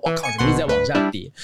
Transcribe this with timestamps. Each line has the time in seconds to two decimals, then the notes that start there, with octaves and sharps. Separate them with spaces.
0.06 E3
0.23 G#5 C#7
0.38 A#1 B2 F#5 C6
0.67 D2 B4
0.95 G3 D4 E4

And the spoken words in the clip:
哇靠！怎么一直在往下跌？